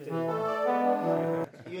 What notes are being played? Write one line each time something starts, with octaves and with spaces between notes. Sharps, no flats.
E3
A3 A4
D5
G#3 B3
D4
E3 F#3